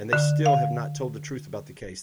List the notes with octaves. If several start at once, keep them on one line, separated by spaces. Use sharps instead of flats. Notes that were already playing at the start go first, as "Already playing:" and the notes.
D3
F5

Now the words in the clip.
and they still have not told the truth about the case.